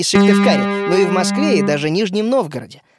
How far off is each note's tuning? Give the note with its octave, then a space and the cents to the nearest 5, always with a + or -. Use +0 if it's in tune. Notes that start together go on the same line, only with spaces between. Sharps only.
G3 +30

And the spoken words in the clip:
и Сыктывкаре, но и в Москве и даже Нижнем Новгороде—